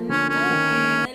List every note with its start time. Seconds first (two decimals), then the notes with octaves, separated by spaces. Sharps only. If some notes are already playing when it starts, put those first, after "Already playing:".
Already playing: F3 A3 A#3
0.09 D3 C#4
0.29 A#3 C#4
0.51 D#3
0.72 A#3